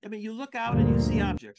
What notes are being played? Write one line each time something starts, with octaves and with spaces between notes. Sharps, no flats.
D2 G2 A#2 D3 F3 A#3